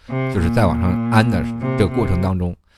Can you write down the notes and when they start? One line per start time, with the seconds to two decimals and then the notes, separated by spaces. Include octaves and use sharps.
0.10 C3
0.41 A#2
1.61 C3
1.91 C3